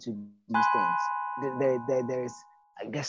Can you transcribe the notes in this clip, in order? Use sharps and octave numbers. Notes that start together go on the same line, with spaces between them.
G#5 B5 C6 F#6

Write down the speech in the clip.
to these things. There, there, there is there's